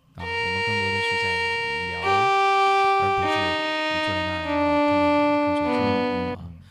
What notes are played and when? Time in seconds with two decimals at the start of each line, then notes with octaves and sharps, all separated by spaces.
0.24 A#4
2.05 G4
3.25 D#4
4.46 D4
5.66 B3